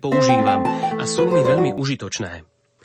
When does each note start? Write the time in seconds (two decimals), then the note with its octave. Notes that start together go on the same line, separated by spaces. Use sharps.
0.12 C4 E5
0.29 G5
0.39 A3
0.47 G5
0.65 E3 A5
0.83 G5
0.91 A3
1.18 F#3 B4
1.31 C5
1.44 G2 C5
1.58 F#4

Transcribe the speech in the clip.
používam a sú mi veľmi užitočné.